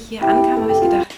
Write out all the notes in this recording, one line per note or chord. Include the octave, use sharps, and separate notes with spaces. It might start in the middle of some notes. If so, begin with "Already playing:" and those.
E4 G4
A4
G4
F4